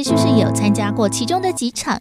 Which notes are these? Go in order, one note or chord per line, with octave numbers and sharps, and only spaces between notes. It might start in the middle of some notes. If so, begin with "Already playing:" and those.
A2 E3 A3 C4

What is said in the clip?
是不是也有参加过其中的几场？